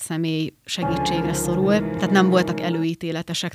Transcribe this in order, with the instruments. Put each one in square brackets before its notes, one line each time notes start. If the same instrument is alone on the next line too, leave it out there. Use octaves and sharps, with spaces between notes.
[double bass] C#2 F3 [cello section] D3 [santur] C#4
[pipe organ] D#4 A#4
[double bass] C3 F3 [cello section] E3 G#3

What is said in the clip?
személy segítségre szorul. Tehát nem voltak előítéletesek,